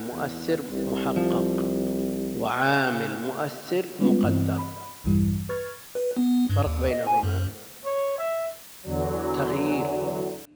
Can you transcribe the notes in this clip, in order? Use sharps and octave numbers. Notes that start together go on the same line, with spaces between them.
E2
C2
F3
G3 G#3 B3 C#4 F4 B4
G2 C3 E3 C4
B5
A#1 E2 G2 E3 G3
B4 C#6 F6 G#6 A6
B4
B3
B3
G2
D#2
D#5
G#5
F#2
C#5
E5
E2 D3 F#3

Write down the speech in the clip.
مؤثر محقق وعامل مؤثر مقدر. الفرق بينهما. تغيير.